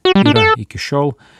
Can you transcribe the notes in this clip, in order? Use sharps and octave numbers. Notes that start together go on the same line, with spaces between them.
F#4
G3
D4
A4